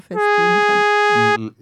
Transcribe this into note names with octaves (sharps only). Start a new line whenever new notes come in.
G#4